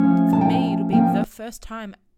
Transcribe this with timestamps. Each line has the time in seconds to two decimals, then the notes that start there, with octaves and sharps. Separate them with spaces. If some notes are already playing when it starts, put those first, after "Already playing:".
Already playing: F3 A3 C#4
0.33 A5
0.41 G5
0.49 A5
0.92 F3 A#3 C#4 G5